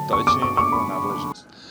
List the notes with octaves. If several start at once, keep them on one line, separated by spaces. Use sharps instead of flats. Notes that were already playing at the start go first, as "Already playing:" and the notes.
Already playing: D3 F#3 A5
C#6
D6
C#6
C#6
B5